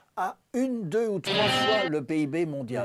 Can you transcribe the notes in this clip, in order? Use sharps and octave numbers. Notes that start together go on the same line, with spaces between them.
G3
G#3
B2
C4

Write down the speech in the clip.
à une, deux ou trois fois le PIB mondial.